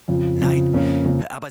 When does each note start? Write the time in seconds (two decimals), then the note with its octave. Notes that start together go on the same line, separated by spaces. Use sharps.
0.08 F2 C#3 F3
0.41 F2 C#3 F3
0.73 F2 C#3 F3 A#3 C#4
1.05 C#3 F3 A#3 C#4